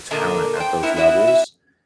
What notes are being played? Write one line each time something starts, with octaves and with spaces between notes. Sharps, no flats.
A#2 D3 A#3 A4 A#4 D#5
C5 G5
B3 E4 A#4
B3 E4 F#4 E5
E5